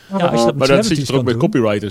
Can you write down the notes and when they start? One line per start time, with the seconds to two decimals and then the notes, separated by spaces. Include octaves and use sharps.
0.12 G3
0.20 F3
0.29 A#2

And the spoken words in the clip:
ja, als je dat maar met dat zit je toch ook kan met copyright en